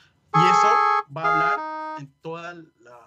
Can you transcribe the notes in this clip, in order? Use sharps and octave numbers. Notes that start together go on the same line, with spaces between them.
G#4 A4 G#5 C#6
G#4 F5
D#4